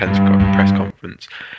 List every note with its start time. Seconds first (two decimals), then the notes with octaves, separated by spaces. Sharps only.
0.06 G2
0.40 G2